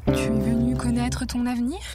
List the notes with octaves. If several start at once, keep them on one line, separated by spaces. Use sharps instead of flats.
C#2 C3 D4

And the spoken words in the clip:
Tu es venue connaître ton avenir?